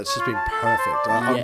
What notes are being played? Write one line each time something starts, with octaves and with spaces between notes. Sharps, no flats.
C#5
F4
A5
A4
A5
C5
D5
A5
F#4